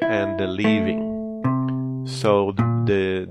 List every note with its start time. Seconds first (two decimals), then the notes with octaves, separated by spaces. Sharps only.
0.02 E4
0.64 A3
1.44 C3
2.59 A#2